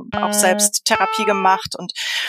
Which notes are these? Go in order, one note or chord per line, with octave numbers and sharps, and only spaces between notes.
G#3
A4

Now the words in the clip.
auch selbst Therapie gemacht und